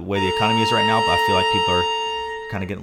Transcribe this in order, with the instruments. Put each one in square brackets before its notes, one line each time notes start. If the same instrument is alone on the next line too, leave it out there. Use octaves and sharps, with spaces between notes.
[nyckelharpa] A4 A#5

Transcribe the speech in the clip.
way the economy is right now i feel like people are kind of getting